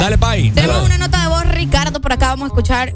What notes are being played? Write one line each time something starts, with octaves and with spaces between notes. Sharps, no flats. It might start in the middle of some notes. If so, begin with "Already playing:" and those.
A1
A1
A2
E3
C#2
C#2
C#3
E3
C#2
C#2
C#3
E3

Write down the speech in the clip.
Dale, Pai. Tenemos una nota de voz, Ricardo, por acá vamos a escuchar.